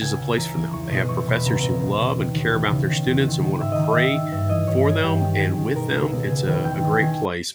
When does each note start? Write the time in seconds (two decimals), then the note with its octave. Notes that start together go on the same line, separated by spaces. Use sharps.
0.01 C#2 G#5
0.20 C#3
0.37 E3 A#5
0.56 E3
0.73 E2 C#6
0.91 B2 D#6
1.09 E2 C#6
1.27 B2 B5
1.45 C#2 A#5
1.63 B2
1.81 B2
1.98 B2
2.17 D#2
2.34 D#2
2.53 E3
2.71 C#3
2.88 D#3
3.06 E2
3.24 D#3
3.42 D#3
3.60 G#2 E5
3.72 D#5
3.78 D#3
3.84 E5
3.90 D#5
3.96 D#3 E5
4.14 D#3
4.32 G2 E5
4.49 E3 D#5
4.67 G2 C#5
4.86 E3 G#4
5.03 G2 G4
5.21 D#3
5.39 D#3 G#4
5.58 D#3
5.75 B2 A#4
5.93 C#2
6.11 B2
6.24 G#4
6.30 C#2
6.47 D#3 B4
6.64 E2 G5
6.83 D#3
7.01 D#3 G#5